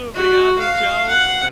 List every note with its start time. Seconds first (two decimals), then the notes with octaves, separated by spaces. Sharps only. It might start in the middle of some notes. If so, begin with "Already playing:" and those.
0.14 F#4
0.59 F5
1.08 F#5